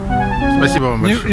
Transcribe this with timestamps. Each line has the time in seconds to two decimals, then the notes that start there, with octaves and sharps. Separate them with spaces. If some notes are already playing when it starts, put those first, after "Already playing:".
Already playing: G3
0.09 B2 F#5
0.19 G#5
0.25 B2
0.31 A5
0.40 C#4 G#5
0.56 F3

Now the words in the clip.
Спасибо вам большое.